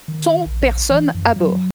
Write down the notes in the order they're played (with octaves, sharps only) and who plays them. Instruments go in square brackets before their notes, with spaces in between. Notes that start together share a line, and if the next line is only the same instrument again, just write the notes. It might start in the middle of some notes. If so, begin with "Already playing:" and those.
[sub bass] D#3
A#1
E3
F#2
F#3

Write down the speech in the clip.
sans personne à bord.